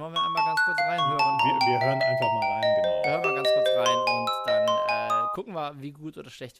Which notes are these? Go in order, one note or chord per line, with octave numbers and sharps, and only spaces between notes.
C#6
A5
F#6
F5
C#6
A5
A#5
G5
E5
E5
A#5
G5
D#5
C5
F#5
G4
D#5
C5
C6
G#5
E6
D#5
C6
G#5
D#6